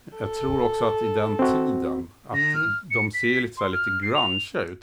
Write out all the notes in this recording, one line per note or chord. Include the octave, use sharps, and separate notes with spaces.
A4
C4 F#4
A#6
F6
C#7
B6
C6
F6
C7
F7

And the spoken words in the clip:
jag tror också att i den tiden, att de ser lite, så här, lite grunge ut.